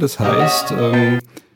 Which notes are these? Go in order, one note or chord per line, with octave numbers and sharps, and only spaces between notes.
A#3 G4 D#5
C#4 F#4 C#5 D#5
C#4
C5 D#5
B3 F4 G5 A5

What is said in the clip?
Das heißt, ähm,